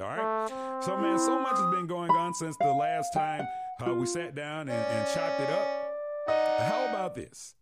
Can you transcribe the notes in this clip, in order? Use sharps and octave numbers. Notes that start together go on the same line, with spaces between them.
A3
C4
E4
D#6
B5
F5
G5
F#5
F4
C#4 D5
D#4 D#5 F#5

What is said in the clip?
All right. So, man, so much has been going on since the last time uh, we sat down and, and chopped it up. How about this?